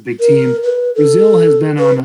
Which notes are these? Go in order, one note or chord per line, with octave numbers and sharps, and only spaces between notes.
A#4
B4
A4
B4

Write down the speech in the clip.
big team. Brazil has been on